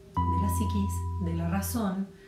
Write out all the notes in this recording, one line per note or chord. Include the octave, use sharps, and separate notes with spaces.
F2 B5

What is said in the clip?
de la psiquis, de la razón,